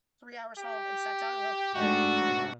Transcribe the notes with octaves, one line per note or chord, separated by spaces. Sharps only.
G4
G#2 A3 D4 F#4